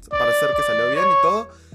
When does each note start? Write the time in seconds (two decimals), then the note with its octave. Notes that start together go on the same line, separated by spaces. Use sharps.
0.13 D5
0.54 D5
0.95 C#5